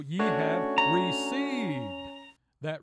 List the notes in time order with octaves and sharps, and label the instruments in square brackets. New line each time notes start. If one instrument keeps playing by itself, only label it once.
[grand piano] A3 [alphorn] C#4 [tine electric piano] D4 F#4 C#5
[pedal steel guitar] A#5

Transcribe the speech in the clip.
ye have received that